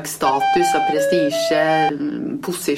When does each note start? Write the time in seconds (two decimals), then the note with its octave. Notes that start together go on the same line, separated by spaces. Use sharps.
0.25 G5
0.32 G#5
0.39 G5
0.60 G5
0.95 C#5
1.31 E5
1.67 G5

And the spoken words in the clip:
status og prestisje, mm,